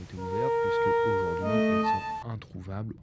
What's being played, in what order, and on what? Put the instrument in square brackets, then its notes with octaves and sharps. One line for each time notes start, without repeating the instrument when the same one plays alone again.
[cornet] A#4
[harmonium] A3 D#5
A5